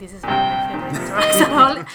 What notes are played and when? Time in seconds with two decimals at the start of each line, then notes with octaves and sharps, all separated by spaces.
0.23 A#2
0.28 G2 C3 G5
0.73 A#2 D#3
0.96 C3 F3
1.18 D#3 G3 D#5
1.33 D#3 G3
1.49 A#2 D#3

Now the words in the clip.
this is one of my favorite tracks at all.